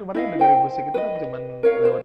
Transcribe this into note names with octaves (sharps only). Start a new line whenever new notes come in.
E4 D#5 F5
C5 G5
B4 D#5
A#4 C#5 F5
C5